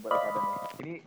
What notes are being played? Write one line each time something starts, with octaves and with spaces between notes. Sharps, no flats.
C5 D5 D#5 F5 B5